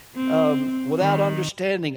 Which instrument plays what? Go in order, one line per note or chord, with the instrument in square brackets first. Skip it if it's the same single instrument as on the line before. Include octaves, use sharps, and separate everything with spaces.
[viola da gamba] C4
D#3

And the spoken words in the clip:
um, without understanding,